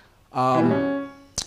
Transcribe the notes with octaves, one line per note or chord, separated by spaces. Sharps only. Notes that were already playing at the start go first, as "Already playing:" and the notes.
E3
G3
B2
C#4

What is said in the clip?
Um,